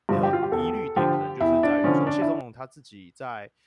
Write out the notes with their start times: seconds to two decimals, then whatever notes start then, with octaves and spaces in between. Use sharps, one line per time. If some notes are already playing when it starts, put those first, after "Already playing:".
0.09 G2 D3 F3
0.23 G4
0.33 F4
0.43 G4
0.52 E2 A4
0.96 D3 F3 G4
1.41 E2 E4
1.63 D4
1.84 D3 F3 C#4
2.07 D4
2.22 E4